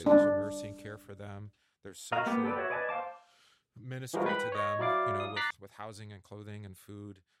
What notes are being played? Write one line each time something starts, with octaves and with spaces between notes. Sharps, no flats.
D4
F#4 A#4 D#5 F5 A#5
A#3 B3 G4 D6
G4 A4 B4 D5
F#4 C#5 E5
B4 D5 D#5 G#5 A5
C5 F5 A5 D6
E3 F3 G3 G#3 F#4 A#4
B4 G5 B5
C#5 D#5
F#3 E4 D5 F5 D6
D#6
A#5 D6 F#6 A6 B6 C7